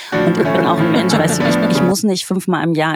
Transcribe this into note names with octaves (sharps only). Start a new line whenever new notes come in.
A2 F3 D4 F#4
A2 F3 A3 C#4
A2 F3
F#2 D3 F3
A2 F3 B3 D4
C#3